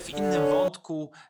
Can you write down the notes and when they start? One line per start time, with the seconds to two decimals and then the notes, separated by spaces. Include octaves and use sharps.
0.11 D3
0.35 C#4